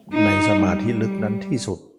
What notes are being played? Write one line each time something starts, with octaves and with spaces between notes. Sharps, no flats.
D#4
G3